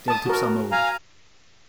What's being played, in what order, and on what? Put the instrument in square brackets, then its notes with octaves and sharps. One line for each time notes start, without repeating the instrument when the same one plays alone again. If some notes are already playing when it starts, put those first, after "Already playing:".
[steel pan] A5 D#6
F#4 A#4
[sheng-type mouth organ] F5 G#5 A#5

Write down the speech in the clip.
Det är typ samma ord.